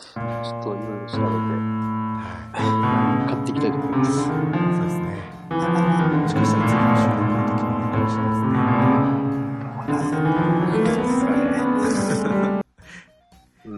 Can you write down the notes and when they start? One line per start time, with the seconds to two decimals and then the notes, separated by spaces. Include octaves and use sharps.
0.16 A#2
1.13 A2
2.59 A2
2.83 B2
3.02 D3
3.08 C#3
3.56 D3
3.69 C#3
3.81 C#3
3.93 C3
4.05 C#3
4.17 D3
4.29 D#3
4.41 D#3
4.53 F3
5.51 E3
5.62 F3
5.75 F3
5.87 E3
5.99 D#3
6.12 D3
6.23 G#2
6.36 A2
6.60 A#2
6.72 B2
6.84 A#2
6.97 A2
7.09 G#2
7.21 A#2
7.33 B2
7.93 A2
8.18 A2
8.42 C3
8.54 B2
8.67 A#2
8.79 C3
8.91 C#3
9.88 D3
10.00 D3
10.12 D#3
10.25 E3
10.37 F3
10.49 E3
10.61 F#3
10.73 A3
10.85 A#3
10.97 B3
11.09 C4
11.22 C#4
11.34 D4
11.46 C#4
11.58 B3
11.75 G#3
11.83 A3
11.95 G3
12.06 A3
12.19 G#3
12.31 G3